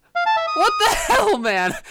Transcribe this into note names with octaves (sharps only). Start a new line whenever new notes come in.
F5
A5
E5
D#6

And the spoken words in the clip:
what the hell, man?